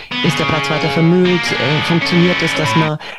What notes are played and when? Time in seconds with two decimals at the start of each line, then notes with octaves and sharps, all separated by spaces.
0.12 B3
0.24 C#3
1.26 A#3
1.48 D4 G#4
2.02 C#4 A4
2.64 A2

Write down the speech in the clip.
ist der Platz weiter vermüllt? Äh, funktioniert es, dass man